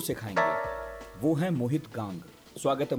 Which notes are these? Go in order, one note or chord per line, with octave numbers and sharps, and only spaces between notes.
A#4 C#5 D5 E5 A5 A#5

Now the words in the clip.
सिखाएँगे, वो है मोहित गांग। स्वागत है